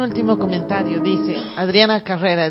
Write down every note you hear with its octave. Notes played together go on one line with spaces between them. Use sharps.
C3 D#3 G#3
C#3 E3 A3 C#4 E4
C3 E3 G#3 C4 D#4
E3 G#3 D#4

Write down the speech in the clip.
último comentario. Dice, Adriana Carrera